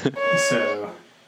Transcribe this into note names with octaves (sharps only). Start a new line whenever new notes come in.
C#5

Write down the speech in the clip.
So